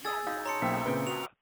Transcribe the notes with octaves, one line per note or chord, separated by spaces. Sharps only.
G#4 D#6 E6 A6
D#4 F#4 F5
C#5 A5 A#5 C6 C#7
B1 A#3 C#4 C5 E5 G5
A#2 C#3 C4 B4 G5
F#4 F7